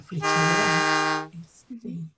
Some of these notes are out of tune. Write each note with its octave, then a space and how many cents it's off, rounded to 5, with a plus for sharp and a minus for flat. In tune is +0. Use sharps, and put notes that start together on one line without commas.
D#3 +0 G4 +45